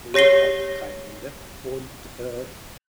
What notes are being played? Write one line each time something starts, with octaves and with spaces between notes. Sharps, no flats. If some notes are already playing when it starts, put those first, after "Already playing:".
G4 C#5 A#6 C7 G7